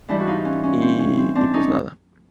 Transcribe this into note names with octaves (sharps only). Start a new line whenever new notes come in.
G#2 E3 G3 D4 E4
F#4
D#4 F4
C#4
C#4
C4
C#4
C4
C4 D4
C#4 D#4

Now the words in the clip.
Y, y pues nada,